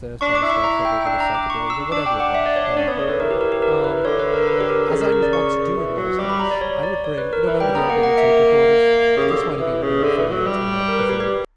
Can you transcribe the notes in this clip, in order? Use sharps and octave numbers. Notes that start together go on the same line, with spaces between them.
D4 C#6
D6
E4
C#6
A#5
G5
D4 G5
A#5
D6
C#6
E6
D4 D6
G5
F#5
E5
D5
C#5
C#4 D5
B3 C#5
C#3 C#5
D3 B4
E3 A#4
G4
A#4
G4
A#4
B4
D3 C#5
B4
A#4
B4
G4
A#4
C#3
A#4
A#4
D5
C#6
E3
F#3
G3 D6
B5
A#5
D5
C#5
D5
C#5
B4
A#4
E3 B4
G3 G5
B3 A#5
A#3 F#5
F#5
E5
C#3 G4
D3
E3
C#3
D3
E3
F#3
G3
A#4
B4
G4
G4